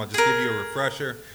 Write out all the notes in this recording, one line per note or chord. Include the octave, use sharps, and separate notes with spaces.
G#4 A#4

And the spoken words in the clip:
I'll just give you a refresher.